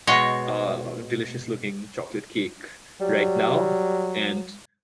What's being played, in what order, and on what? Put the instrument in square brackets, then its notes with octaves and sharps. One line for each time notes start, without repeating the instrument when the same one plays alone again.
[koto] B2 G#3 C#5
[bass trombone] F#3 [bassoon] G3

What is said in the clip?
uh, delicious looking chocolate cake right now and